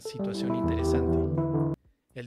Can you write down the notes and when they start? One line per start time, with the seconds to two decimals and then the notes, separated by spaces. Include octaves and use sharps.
0.05 A4
0.19 G3
0.34 E4
0.50 E4
0.64 E2
0.79 G4
0.93 B3
1.08 E3
1.23 D3
1.38 E4
1.53 D3